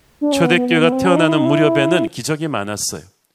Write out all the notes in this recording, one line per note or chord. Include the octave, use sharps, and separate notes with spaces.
D4
C#4
B3
B3
B3
B3
C4
C#4
D#4
E4
D#4
E4